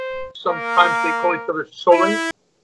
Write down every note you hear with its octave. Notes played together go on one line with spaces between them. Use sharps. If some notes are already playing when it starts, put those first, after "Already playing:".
Already playing: C5
A#3 A#4
E4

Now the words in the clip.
sometimes they call each other Sole,